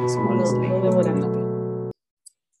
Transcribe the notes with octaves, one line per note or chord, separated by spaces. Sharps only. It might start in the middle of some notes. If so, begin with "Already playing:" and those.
Already playing: B2 B5
G#3 B5
B2
F#3 A3